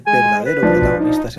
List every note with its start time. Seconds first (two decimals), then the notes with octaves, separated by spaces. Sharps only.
0.07 G#3 G#5
0.45 B4
0.63 C2 F3 D4
0.78 B2
1.00 D#4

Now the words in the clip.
verdadero protagonista es